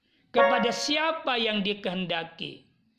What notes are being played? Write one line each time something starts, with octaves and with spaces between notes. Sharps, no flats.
C#5 F5 A#5